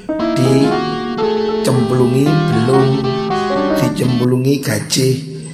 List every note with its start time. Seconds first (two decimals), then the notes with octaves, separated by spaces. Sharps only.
0.09 D#4
0.19 A#3 E4
0.37 A#3
0.45 G#4
0.61 A3 F4
0.71 A#3 F#4
1.17 A#3 A4
1.22 A3 G#4
1.48 A4
1.74 G4
2.26 G3 F4
2.52 A3 F#4
2.73 G#3 F#4
2.78 A3 G4
3.04 A3 G4
3.30 G#3 F#4
3.50 C#4
3.56 G3 D4
3.70 D#4
3.82 D4
4.03 G#3
4.08 A3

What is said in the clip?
di cemplungi belum dicemplungi gajih